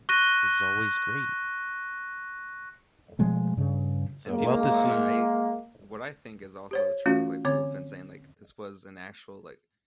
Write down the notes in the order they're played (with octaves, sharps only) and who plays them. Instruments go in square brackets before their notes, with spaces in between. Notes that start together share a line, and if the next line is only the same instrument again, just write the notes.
[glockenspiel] C#6 F#6 A#6 D#7 G7
[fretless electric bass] B2 F3 G#3 A3
G2 C#3
[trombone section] G#3 A#3
[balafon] G4 C5 C#5
E3 A3 C#4 F4 F#4
D3 C4 C#5 D6